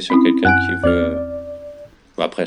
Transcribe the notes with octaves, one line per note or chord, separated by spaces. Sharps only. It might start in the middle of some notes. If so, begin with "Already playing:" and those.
C4 C#4 E4
F#2 F#5 G#5 F#6 D7
E2 C4 D5 F6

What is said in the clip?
sur quelqu'un qui veut. après,